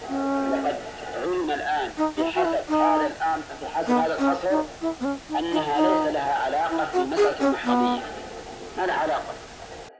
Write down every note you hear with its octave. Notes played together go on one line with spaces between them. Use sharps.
C#4
D#4
D#4
E4
F#4
E4
D#4
B3
C#4
D#4
E4
B3
C#4
D#4
D#4
D#4
E4
F#4
G#4
C#4
B3